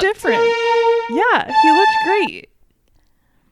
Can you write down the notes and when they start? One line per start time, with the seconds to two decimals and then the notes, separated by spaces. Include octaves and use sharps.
0.25 A#4
1.51 A5